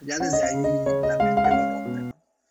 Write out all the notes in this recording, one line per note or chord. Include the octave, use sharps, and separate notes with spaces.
C#4 F#5
D#5
F5
C#3
D#5
C#3 C#5
D#5
G#3 F5
F5
F#5
C#4 F5
B2